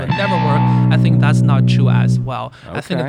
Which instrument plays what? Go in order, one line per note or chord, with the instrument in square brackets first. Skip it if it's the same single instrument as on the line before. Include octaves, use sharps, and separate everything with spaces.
[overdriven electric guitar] B1 A5